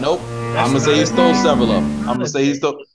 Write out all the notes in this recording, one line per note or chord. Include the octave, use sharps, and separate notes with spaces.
A#2
G3 B3
D2